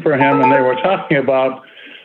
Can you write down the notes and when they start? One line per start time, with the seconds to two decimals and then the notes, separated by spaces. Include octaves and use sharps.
0.21 A5
0.32 A#4
0.43 A5
0.54 C5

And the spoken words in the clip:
for him, and they were talking about